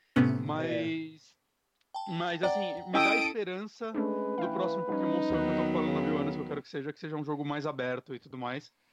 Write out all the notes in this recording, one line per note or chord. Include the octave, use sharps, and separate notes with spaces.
A2 C3 B3 C#4
G5 A5
D5 F#5 G5 A#5
C#4 E4 A4 D#5 G5 D#6 E6 D7
G#3 A3 C#4 D4 B4
E3 F5 G5
F3 G3 C#4 D#4
D#2 D#3 F#3 B3 F#6
C#3